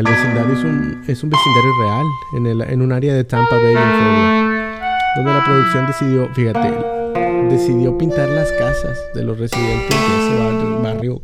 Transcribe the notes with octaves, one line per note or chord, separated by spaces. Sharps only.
B2 D5 D6 G#6 B6 D7
C6
A#4
A3
F#5
E4
A#3 F#5
F3
D5
G3
A3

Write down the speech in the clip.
el vecindario es un, es un vecindario real en, el, en un área de Tampa Bay, en Florida, donde la producción decidió, fíjate, decidió pintar las casas de los residentes de ese barrio,